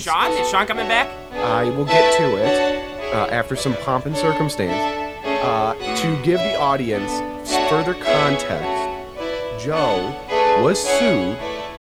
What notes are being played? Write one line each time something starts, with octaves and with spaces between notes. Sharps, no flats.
B3 F#4 A4
D4 F#4 C#5 E5
B3 D4 G#4
A3 E4 B4 E5 A5
D4 F#4 C#5 F#5 A5
E4 G#4 C#5
E4 B4 D5
D4 A4 C#5
D4 A4 E5
A3 C#4 G#4
B3 F#4 B4 F#5
C#4 E4 B4 E5
B3 D4 A4
A3 D4 F#4 C#5 F#5
B3 E4 G#4 C#5 E5
A3 C#4 F#4
E4 B4 D5
B3 D4 A4 C#5 F#5
A3 D4 G#4 B4
C#4 E4 G#4 C#5 F#5
A3 E4 B4 D5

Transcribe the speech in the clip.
Sean is Sean coming back? I will get to it uh, after some pomp and circumstance. Uh, To Mm. give the audience further context, Joe was sued